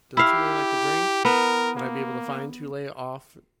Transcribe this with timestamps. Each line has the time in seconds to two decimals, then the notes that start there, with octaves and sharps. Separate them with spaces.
0.17 E4 G4 F5
1.25 B3 A#4
1.77 A#3